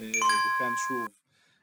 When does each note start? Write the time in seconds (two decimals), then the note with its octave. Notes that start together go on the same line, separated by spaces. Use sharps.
0.14 D7
0.22 C6
0.29 G#6